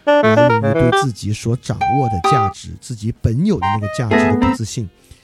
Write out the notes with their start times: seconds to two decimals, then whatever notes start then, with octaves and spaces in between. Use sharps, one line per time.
0.07 D4
0.23 A3
0.36 D4
0.49 A#4
0.62 C#3
0.74 E3
0.92 G4
1.81 G5
2.24 G4 D#6
3.62 G5 A#5 C6
3.82 D#5
4.11 A3 B3 G#4 E5 G#5 A5 A#6
4.42 C4 A#5 B5 E6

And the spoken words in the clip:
来源于对自己所掌握的价值、自己本有的那个价值的不自信，